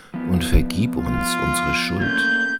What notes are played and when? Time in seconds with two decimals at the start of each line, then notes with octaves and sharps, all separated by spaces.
0.14 F3 B3
0.99 F4
2.01 A3 A#3 C#4 G6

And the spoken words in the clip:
und vergib uns unsere Schuld,